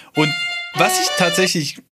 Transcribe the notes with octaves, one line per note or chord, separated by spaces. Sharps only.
F5
F#4
D5